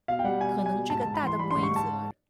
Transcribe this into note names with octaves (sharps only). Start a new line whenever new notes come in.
B2 F5
G5
G3 F#5
B2 G#5
G3
G#5
B2
G#2 A5
G#2 A5
B5
E3 C6
G3 B5
C6
G#2
C#6
G#2 A5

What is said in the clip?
可能这个大的规则